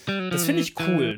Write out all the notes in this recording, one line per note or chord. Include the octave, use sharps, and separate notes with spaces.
G3
F#3
F3
E3
E3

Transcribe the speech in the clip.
Das finde ich cool.